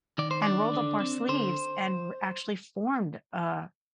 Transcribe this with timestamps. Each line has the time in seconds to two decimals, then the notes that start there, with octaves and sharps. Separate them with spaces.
0.18 D#3 D5
0.31 C5
0.42 D4 D5
0.74 D3
1.00 C4
1.29 D3 C5